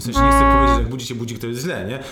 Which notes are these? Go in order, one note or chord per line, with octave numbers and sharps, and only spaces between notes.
A1 C#4